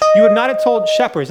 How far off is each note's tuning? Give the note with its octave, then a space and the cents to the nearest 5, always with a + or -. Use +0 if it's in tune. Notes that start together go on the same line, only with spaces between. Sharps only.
D#5 -5